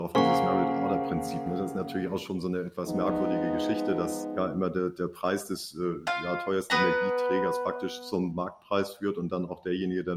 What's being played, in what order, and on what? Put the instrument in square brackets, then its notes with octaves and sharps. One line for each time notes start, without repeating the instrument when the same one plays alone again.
[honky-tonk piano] C#3 A#3 [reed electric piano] C5 G#5 C#6 [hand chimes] F5 F#5
[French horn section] F3 G#3 B3 D#4
[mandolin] F4 F5
B3 B4 A#5